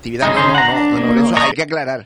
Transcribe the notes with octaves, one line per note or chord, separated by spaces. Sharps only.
C#3 G#3 D#4
D3 C#4 D#4 C5
F#5 A#5
D4
A#3
D5 D#5 A#5 C#6 D#6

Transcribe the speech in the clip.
No, no, no. No, no, por no, eso es hay que- que aclarar.